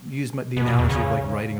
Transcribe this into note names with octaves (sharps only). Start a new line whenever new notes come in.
B2
A#2
E2
C#3